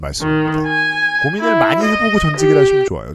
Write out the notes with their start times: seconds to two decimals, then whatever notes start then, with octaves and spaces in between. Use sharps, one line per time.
0.21 D#3
0.67 G#5
1.40 E4
1.83 D#5
2.38 G4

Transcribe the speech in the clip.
말씀입니다. 고민을 많이 해보고 전직을 하시면 좋아요.